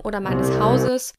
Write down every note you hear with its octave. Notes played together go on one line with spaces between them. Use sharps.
C2 C3